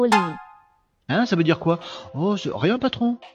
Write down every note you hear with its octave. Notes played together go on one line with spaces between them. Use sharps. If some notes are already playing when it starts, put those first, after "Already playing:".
F#5 G#5 A5 C6 D#6 F6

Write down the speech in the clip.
Hein, ça veut dire quoi? Oh, rien patron.